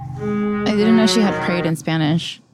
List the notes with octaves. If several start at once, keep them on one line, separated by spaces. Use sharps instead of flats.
G#3
F#3
D#3